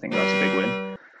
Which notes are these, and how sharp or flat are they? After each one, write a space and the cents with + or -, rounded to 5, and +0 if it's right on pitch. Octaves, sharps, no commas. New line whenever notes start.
G3 -35 B4 -40